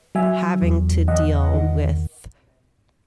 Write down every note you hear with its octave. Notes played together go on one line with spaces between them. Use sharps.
F#3 E5 G#5
E2
E2 D#5 F#5
D#3